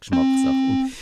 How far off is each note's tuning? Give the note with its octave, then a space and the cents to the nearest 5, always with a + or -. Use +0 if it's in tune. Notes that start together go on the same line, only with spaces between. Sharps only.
C4 +25